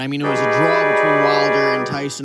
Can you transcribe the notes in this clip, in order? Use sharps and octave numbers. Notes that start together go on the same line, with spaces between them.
G3 D#4 F#4 G#4 B4 D5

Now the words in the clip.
I mean, it was a draw between Wilder and Tyson.